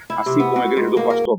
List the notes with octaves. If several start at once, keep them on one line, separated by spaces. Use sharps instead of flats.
E4
C3
B3
F#4
G#2
A#3
A#4